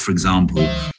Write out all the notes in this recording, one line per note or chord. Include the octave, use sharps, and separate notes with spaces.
A1
C#2 F3
D#3 C5 E5